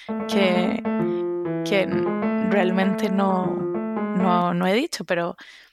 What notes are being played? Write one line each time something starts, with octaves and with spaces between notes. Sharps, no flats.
A3
A3
A3
G#3
A3
A3
F3
E3
F3
G#3
A3
A3
G#3
F3
F3
A3
G#3
A3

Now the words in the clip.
que, realmente no, no, he dicho, pero